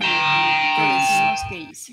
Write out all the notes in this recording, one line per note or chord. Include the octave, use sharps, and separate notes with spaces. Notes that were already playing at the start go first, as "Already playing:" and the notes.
G5 A#5